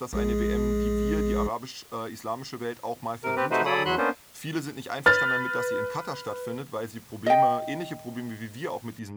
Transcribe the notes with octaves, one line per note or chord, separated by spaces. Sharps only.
A#1 G#3 G#4
C3 A#4
C4 G4 B4
C3 A3 D#4 F#4 B4 C5
F#3 G#4 A4 D5 B5 D#6
E2 F#3 F#4 B5 C6 F#6
A#3 B3 C#4 D4 C5
B4 F6 A6
D#5 G5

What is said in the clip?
das eine WM, die wir, die arabisch-islamische Welt, auch mal verdient haben. Viele sind nicht einverstanden damit, dass sie in Katar stattfindet, weil sie Probleme, ähnliche Probleme wie wir auch mit diesem